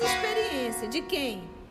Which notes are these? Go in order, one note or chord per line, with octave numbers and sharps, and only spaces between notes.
A#3 F#4 B4